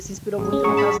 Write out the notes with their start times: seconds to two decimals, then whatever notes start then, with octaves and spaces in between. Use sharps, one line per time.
0.38 A1 G#4
0.53 C#4
0.64 G#2 F#3 C#6
0.77 A5 B5